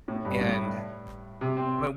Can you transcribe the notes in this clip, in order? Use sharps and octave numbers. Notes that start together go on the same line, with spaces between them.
A2
G2
A2
C3
C4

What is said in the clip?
And I mean,